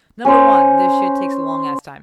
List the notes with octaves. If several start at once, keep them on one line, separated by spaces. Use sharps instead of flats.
C#4 C5